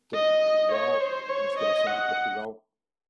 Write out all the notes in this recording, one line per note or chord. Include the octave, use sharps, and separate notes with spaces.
D#5
C#5
C5
C#5
D#5
F#5